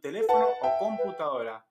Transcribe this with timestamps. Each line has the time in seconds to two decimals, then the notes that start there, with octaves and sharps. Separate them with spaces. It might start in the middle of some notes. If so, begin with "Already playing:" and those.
0.20 A4
0.28 B4 F#5 A5
0.63 E5 G5
0.98 B4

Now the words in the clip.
teléfono o computadora.